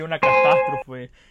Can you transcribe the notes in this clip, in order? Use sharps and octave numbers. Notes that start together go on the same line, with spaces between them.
C5 G#5